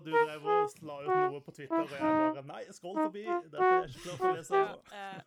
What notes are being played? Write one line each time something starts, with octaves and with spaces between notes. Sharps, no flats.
A#4
G#4
F#4
E4
D#4
D#4
F4
F#4
F#4
G4